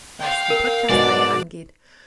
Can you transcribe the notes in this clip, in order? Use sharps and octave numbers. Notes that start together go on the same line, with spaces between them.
F5 G5
A#4
G#2 B2 G#3 D4 D5